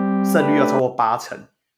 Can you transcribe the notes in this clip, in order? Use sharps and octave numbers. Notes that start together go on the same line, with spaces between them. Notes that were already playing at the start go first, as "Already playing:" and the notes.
Already playing: G3 C4 G4
A3 D4 G4 B4